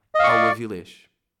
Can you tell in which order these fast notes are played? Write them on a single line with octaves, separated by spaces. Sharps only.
D#5 F5 C#6 D5